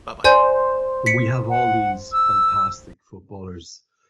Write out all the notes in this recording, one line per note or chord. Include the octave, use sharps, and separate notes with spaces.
C5 D5 G#5 G6
B6 C#7
F#5
E6